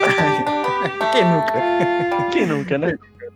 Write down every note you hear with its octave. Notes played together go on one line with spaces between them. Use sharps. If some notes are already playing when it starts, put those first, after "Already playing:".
Already playing: G4
D4
D4 G4
B3
A3
F4
G3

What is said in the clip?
Quem nunca? Quem nunca, né?